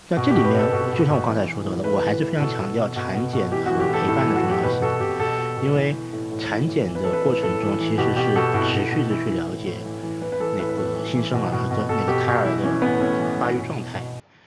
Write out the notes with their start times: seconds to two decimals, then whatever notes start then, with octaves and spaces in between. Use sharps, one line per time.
0.17 B2
0.31 G4
0.35 B2
0.45 B4
0.54 B2
0.59 A4
0.73 B2
0.92 B2
1.10 B2
1.29 E3
1.47 E3
1.65 A2
1.84 A2 B4
2.04 E3
2.22 E3
2.40 B2 A4
2.59 B2
2.78 B2
2.96 B2
3.15 B2
3.33 B2
3.52 E3 G4
3.66 F#4
3.70 E3
3.80 G4
3.89 A2 A4
4.08 A2 A4
4.21 A4
4.26 E3
4.36 F#4
4.45 E3
4.50 G4
4.63 B2 B4
4.82 B2 A4
5.00 B2 G4
5.19 B2 A4
5.38 B2
5.57 B2
5.75 E3
5.93 E3
6.13 A2
6.31 A2
6.49 E3
6.68 E3
6.87 E3
6.95 B4
7.04 E3 A4
7.13 B4
7.24 A2
7.43 A2 A4
7.62 E3
7.80 E3
7.98 B2 G4
8.16 B2 G4
8.36 B2 A4
8.54 B2 E4
8.73 B2
8.91 B2
9.10 E3 E4
9.29 E3
9.47 A2
9.66 A2
9.85 E3
10.03 E3
10.21 E3 B4
10.32 B4
10.40 E3 A4
10.59 A2 B4
10.69 B4
10.77 A2 A4
10.96 E3
11.15 E3
11.34 B2
11.52 B2
11.71 B2
11.89 B2 A4
12.08 B2 G4
12.27 B2
12.45 E3 E4
12.63 E3 C#4
12.82 A2 B3
13.00 A2 C#4
13.19 E3
13.38 E3
13.57 B2
13.75 B2
13.94 B2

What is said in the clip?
那这里面，我就像我刚才说到的，我还是非常强调产检和陪伴的重要性，因为产检的过程中其实是持续的去了解那个新生儿的那个胎儿的发育状态，